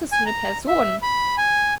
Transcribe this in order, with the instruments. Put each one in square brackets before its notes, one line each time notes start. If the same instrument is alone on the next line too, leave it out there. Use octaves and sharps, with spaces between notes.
[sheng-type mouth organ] G#5
A#5
E5
B5
G#5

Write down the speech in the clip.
das für eine Person,